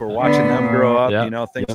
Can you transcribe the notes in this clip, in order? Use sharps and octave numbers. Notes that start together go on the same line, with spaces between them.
D3 B3
A#2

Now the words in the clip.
We're watching them grow up, Yeah, you know, things yeah.